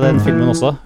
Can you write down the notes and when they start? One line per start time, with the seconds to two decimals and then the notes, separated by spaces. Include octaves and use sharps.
0.02 D#3
0.14 G#2
0.26 E3